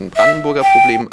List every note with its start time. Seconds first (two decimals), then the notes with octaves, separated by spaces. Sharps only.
0.16 E5
0.62 G5